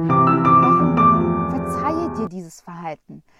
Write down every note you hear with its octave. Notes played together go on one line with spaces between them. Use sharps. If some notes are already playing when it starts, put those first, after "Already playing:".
Already playing: E3
C3 D6
E3 E6
C3 D6
F3 D6
E2
A3 D6
F3